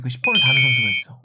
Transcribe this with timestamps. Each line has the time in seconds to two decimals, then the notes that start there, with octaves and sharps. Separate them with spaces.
0.24 D#7
0.35 G7
0.46 D7
0.57 C#7